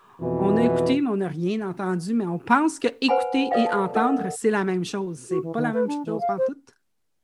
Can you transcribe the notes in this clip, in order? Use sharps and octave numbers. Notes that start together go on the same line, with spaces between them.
F2 B2 E3
B4 C5 F#5 G#5 B5
A4 B4 D5 D#5 F5 G5
A5
D4 A4 A#4 D#5 F#5
F#4
E3
D#3
B4
D4
E3
F5
C5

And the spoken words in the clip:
on, a écouté, mais on n'a rien entendu, mais on pense que écouter et entendre, c'est la même chose. C'est pas la même chose en tout.